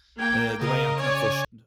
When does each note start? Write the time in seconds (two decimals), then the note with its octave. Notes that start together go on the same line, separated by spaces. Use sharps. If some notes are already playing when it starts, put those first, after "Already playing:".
0.18 A#3 G5 G#6
0.61 C#3 A#4 D#5 F5
1.00 C#5 D5 G#5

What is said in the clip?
Eh, det var egentligen först